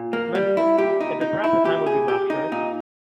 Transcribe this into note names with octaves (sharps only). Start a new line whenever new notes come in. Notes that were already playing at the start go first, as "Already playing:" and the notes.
Already playing: A#2
A#3
G3
E4
A#2 G4
D#4
D#4
E4
A#2 G4
G#4
G4
D#4
A#2 D#4